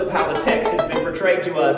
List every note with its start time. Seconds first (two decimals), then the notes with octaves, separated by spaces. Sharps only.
0.17 G4 C#5 F#5
0.35 E4
0.48 A3
0.65 A4
0.79 E5
0.92 B3 C5